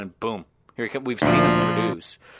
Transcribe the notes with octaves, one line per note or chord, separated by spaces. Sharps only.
D2 A#2 F3